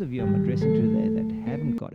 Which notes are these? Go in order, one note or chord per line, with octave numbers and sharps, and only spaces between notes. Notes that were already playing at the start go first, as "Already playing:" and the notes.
G#2 D#3 F#3 G3 G4
A3 A4
A#3 A#4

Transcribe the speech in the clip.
of you I'm addressing today that haven't got